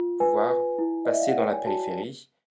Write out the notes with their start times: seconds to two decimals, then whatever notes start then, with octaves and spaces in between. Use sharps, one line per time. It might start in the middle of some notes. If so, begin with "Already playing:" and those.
Already playing: F4
0.20 B4 G#5
0.50 B4
0.79 E4
1.05 D#5
1.08 D5 E5
1.21 F5
1.29 F#5
1.37 C#5 G5
1.53 G#5
1.66 F#4 A5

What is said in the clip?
pouvoir passer dans la périphérie